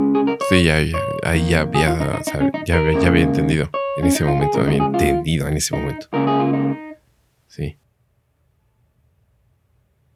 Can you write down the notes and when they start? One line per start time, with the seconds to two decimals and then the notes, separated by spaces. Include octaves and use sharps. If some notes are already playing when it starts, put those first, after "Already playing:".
Already playing: C#2 C#3 G#3
0.15 G#4
0.27 A#4
0.41 C#5
0.94 C#5
1.34 F2 D#3 A#3
1.75 G#4
1.87 F4
2.01 D#4
2.14 D#4
2.27 D#4
2.41 C#4
2.54 D#4
2.74 A#4
2.94 C#2 C#3 A#3
3.74 C#5
4.03 C#4
4.15 D#4
4.27 F4
4.41 G#4
4.53 C#2 C#3 F3 G#3 A#4
4.67 D#4
4.80 G#4
4.94 F4
5.73 D#4
6.13 C#2 C#3 A#3 A#4
6.27 G#4
6.40 F4
6.53 D#4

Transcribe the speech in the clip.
Sí, ya, ya, ahí ya había, ya, ya había entendido. En ese momento, había entendido en ese momento. Sí.